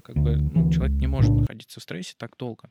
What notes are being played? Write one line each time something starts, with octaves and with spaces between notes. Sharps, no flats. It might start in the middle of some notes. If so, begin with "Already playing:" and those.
D2
D2 E3
C#2
B1 A2 C#3 D4